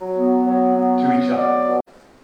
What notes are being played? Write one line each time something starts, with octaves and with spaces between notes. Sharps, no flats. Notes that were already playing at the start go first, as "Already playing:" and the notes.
Already playing: F#3
B3
F#3
B3
F#3
B3 D5
B2